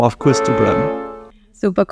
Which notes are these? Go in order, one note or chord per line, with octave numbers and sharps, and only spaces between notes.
A3 C#4 F4 G#4 A4 D5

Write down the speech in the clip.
auf Kurs zu bleiben. Super